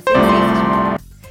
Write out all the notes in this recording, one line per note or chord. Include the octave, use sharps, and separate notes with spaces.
C5
C2 C3 F3 A3 D5
C6